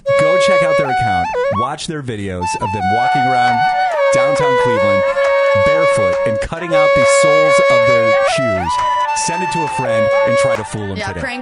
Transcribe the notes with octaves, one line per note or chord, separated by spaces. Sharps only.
C#5
A5
F#5
A5
B4
C#5
C#6
A5
B5
A5
F#5
C#5
C#5
B4
C#5
C#5
C#5
F#5
E5
B5
A5
C#5